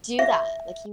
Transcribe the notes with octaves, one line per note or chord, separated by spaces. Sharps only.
E5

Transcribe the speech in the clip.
do that. Like, you